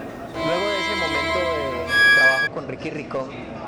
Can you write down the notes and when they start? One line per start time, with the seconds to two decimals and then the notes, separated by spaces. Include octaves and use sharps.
0.36 E4 C6
1.87 D6 G#6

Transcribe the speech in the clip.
Luego de ese momento de trabajo con Ricky Ricón,